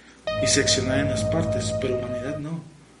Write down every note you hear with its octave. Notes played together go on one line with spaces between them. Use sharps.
A1 G2 D#5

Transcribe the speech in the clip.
y seccionar en las partes, pero humanidad no.